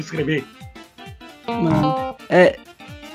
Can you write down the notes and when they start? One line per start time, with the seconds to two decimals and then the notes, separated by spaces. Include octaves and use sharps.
1.48 A#3
1.70 C2
1.83 C4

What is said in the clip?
escrever. Mano, é.